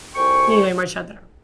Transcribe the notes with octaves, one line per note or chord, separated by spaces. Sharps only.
C2 F2 C5 G5 G#5 C#6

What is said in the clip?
Y no hay marcha atrás.